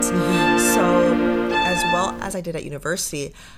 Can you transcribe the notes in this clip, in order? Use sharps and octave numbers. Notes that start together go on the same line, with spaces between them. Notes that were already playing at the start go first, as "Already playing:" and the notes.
Already playing: F3 A#3 D4
A5
A5